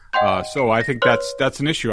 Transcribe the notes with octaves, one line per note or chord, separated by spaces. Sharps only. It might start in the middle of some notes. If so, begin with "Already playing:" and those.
D#5 F#5 G5 C6 G6
C7 C#7
A#6
B4 C#5 C6 F6 F#6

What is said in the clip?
Uh, so I think that's that's an issue.